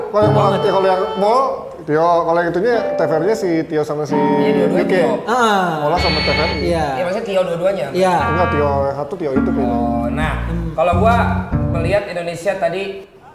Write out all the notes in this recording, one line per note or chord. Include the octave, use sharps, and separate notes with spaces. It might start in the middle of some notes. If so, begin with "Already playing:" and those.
G#2 C#3 A4
C4 D5
F#2 A2 G3 A#5
D2 G2 F#3 C#4 A4 C#7
F2 C3 G#3 A#3
D2 A#3 C#4
A#1
C2 F#2
D#1 G#1 A#2 D3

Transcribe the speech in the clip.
Kalau yang mau, ya, kalau yang mall, Tio. Kalau yang itunya TVRI-nya si Tio sama si Iya. Tio. Ah. Mola sama TVRI. Iya. Ya maksudnya Tio dua-duanya. Iya. Enggak, Tio yang satu, Tio itu kayaknya. Oh, nah Hmm. kalau gua melihat Indonesia tadi